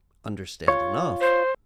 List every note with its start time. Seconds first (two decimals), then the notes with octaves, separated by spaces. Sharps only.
0.68 F4 C#5
1.21 C5